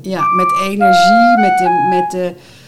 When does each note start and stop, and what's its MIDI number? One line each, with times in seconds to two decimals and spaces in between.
0.19 0.64 86
0.81 1.33 77
1.37 1.65 78
1.66 2.12 80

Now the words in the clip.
ja, met energie, met de, met de.